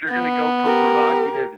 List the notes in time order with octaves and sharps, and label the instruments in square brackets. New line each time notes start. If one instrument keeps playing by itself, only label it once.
[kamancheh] B3
[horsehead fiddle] G4 A#4